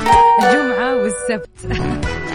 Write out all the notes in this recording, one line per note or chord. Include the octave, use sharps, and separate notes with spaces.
A#4 G5 A#5
B4 D5 F#5